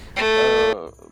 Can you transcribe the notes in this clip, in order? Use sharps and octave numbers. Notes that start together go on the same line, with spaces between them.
A3